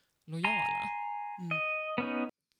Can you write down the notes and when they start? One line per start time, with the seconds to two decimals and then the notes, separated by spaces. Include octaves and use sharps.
0.44 G#5 A#5 C6
1.51 D#5
1.98 B3 C#4 D#4